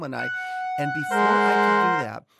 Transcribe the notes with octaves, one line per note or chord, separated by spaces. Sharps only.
F#5
G#3 A#4 C5 C6